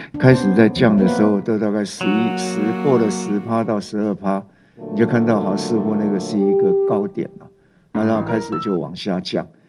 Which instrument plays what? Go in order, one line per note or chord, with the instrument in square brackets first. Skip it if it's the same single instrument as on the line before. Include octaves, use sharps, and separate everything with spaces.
[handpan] D4
B3 C#4 C5
F3 F#3 A3
A#3 B3 B4
[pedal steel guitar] F#3 [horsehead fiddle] A#3 F#4
[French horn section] A#2 D3 F#3 A3
G4
[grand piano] G#2
A1
A#4
E6